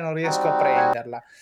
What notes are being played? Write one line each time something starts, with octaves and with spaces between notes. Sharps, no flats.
G3 C4 D#4 F#4
F#5 G#5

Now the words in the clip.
non riesco a prenderla.